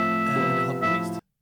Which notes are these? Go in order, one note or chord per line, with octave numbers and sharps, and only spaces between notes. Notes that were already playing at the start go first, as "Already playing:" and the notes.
Already playing: A2 F3 A3 C4 F4 E5
C3 F3 B3
A2 F3 A3 E4 E5